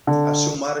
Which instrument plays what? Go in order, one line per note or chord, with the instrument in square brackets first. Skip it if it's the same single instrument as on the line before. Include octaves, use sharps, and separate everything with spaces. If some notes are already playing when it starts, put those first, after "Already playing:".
[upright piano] D3